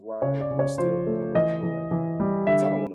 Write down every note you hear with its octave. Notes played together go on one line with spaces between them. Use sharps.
C#3 C#5
D5
C#3
C#5
F3 C5
A3
E3 D#5
E3
E3
G3
D3 E5